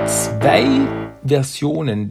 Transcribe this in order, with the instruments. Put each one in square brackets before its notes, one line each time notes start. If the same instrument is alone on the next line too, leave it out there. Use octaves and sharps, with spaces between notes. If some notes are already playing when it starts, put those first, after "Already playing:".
Already playing: [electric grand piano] A1 A2 A3 E4 G4 [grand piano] D5
[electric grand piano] A1 A2 A3 E4 G4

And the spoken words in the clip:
zwei Versionen